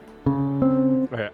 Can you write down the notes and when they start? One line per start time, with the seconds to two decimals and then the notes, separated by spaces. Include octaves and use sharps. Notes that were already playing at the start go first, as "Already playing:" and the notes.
0.26 C#3
0.62 C4